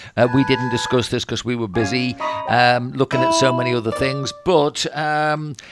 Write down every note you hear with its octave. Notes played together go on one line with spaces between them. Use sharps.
B4 G#5 A5
C#4 F5 G#5 D6
D#5 A#5 B5 C#6 D#6
C#5 G5
E4
D5